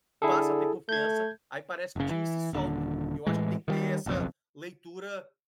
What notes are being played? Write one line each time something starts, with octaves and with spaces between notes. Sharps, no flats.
D3 E4 G#4 A4
A3 G6 G#6
F#1 C#3
E3
D#1 D3
A2 E3 G#3
D#3 F3 G3
F#1 B1 F2